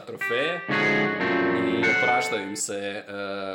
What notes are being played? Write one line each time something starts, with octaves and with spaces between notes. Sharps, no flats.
G4
G#2 D3 F3 C#4 F#4 G#4
F#2 A#2 F3 A3 C4
A4 C5 F#5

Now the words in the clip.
trofeje i opraštaju im se